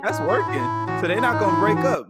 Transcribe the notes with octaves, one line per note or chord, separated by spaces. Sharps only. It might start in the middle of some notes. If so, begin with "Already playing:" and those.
Already playing: C#4
A2 D#4
A2 F#4
E4
A2 F#4
E4
A2
A1 F#4
A1
E4
G#2
D#4
A1 E4
E3
F#4